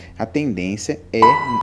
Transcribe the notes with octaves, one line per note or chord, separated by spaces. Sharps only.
B5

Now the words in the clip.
A tendência é